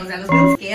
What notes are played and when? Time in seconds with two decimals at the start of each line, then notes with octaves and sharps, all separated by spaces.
0.29 E3 C#4